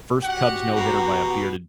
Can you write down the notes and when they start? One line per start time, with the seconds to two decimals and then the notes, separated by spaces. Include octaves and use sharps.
0.23 F#4 G4 F#5
0.76 B2 A#5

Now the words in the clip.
first Cubs no hitter by a bearded